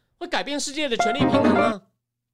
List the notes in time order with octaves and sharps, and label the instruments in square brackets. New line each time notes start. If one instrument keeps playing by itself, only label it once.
[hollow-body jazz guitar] F5
F2 C3 C4 D#4
G#2 C4 C#4 D#5 A5
G2 G#3 A#3 B3 D4 D#4
D5 F5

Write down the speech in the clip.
会改变世界的权力平衡啊。